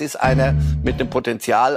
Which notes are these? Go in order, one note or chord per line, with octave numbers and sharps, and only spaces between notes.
D2 B3
F#3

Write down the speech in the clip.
ist einer mit einem Potenzial